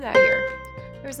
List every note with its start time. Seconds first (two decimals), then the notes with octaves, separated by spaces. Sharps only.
0.15 C5